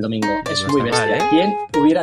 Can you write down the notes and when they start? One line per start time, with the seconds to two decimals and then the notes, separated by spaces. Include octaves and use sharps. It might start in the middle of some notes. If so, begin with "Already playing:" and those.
0.22 D#4
0.46 D5
0.69 C6
0.92 A4
1.20 G#4
1.74 A#4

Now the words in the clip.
domingo. Es muy bestia. mal, ¿eh? ¿Quién hubiera